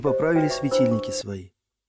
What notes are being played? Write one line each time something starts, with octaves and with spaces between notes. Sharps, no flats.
G4 C5 C#5 D#5
F#4 B4 C#5 D5 E5 G5
D#4 D5 E5 C#6
D4 E4 C5 B5 E6
C#6